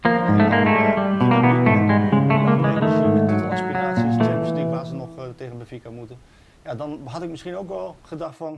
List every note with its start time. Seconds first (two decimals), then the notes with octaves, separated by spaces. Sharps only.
0.05 F3 A#3
0.28 G#2
0.40 A3
0.51 G#3 A#3
0.66 A3
0.75 G3
0.97 G3
1.21 B2
1.31 A#3
1.43 E3 B3
1.66 G#2 A3
1.89 G3 G#3
2.12 C#3 G#3
2.30 A3
2.35 G#3
2.48 A#3
2.58 E3
2.64 G#3
2.76 G#3
2.82 D#3 A3
3.04 G#2
3.29 F#3
3.52 F#3
3.75 F#3
3.97 A#2
4.20 E3 A3